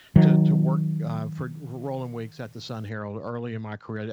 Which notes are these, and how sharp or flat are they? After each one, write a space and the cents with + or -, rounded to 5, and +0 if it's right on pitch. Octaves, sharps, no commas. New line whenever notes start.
D#3 +20 F#3 +0